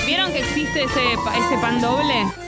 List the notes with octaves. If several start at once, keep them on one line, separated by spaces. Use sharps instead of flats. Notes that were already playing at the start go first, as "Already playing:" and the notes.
C#4
F3
D3
F3
F3 D6
D6
E2
C#6
E2 B5
F3 C6
D#3 A5
A5
C3
A5
C#2 A#5
B5
C6